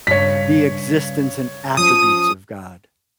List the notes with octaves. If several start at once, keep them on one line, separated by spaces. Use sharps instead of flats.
G2 A#2 C#3 C#5 B6
F3 C#4 D#6 D#7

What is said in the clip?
the existence and attributes of God,